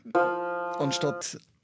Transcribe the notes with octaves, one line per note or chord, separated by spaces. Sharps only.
F3